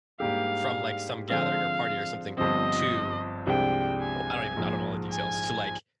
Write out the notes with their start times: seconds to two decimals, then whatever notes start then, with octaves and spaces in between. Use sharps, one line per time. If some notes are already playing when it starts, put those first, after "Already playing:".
0.20 G#2 G3 A#3 D4 G4 F5
1.29 D3 F3 G#3 C4 F5
2.38 G1 G2 F3 C4 D#5
3.46 C2 C3 F3 G#3 D4 G5
4.01 G#5
4.56 A#1 G#2 F3
5.11 G#5